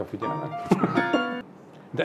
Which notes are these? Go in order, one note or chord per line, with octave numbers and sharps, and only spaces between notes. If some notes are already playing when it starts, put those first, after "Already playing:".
D#3 A#5 D6
F5
B1 D#3
F4 A#5 F#6 G#6 A6 C#7
B3 F5 C#6 F6 F7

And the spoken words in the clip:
a figyelmet! De